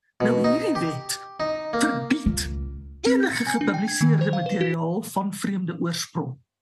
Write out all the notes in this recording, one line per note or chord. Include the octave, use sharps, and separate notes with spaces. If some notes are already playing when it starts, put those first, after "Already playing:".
B2
D#4
G4
D#4
A#3
C#2
C4
G6
C#7
G#5
D4
G5
G#6
D#3
C5
F5
B4
F#4